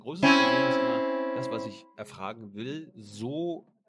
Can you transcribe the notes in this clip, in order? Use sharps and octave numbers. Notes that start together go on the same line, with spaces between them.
C4 C#4 E4